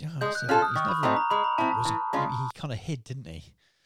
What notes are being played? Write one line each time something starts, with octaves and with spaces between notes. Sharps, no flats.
G#3 G6
F#6
C#4 F4 A4 F6
D#6
D#3 C#6
B5
F#3 A3 C4 D#4 A#5
A#5
G#3 B5
A#5
C4 E4 A5
A5
E3
G#3 C#4 F4